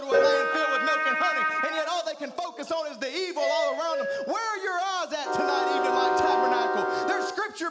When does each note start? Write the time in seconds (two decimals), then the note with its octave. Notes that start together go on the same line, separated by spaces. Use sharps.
0.12 D#4 A#4 C#5
3.39 E5
3.88 C#5
5.25 D#4 F#4 G4 A#4 C5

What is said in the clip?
to a land filled with milk and honey. And yet, all they can focus on is the evil all around them. Where are your eyes at tonight, Evening Light Tabernacle? There's scripture